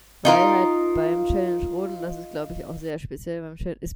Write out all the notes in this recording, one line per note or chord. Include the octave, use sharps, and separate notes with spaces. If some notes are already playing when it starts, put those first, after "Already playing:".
D#4 F4 A#4